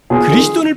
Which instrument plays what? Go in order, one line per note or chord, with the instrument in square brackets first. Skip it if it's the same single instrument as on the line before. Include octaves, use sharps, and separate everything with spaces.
[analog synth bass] B2 [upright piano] F4 G#4
[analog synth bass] D#3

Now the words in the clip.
그리스도인을